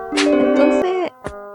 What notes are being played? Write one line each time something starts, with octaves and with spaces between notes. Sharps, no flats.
D4 G4
D5
C4 C5
D#4 G4 C5
D5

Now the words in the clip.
entonces,